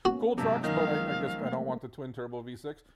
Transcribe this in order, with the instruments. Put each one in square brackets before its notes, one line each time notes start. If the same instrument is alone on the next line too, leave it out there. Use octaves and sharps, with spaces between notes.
[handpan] A#3 B3 C#4 [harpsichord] F#4
[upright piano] G#2 C3 [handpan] F#3 [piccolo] A5
[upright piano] F#2 D#3 D#4 [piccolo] F5
[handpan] F3 G#3 A#4
A3 A#3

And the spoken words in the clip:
Cool trucks, but I, I guess I don't want the twin turbo V6.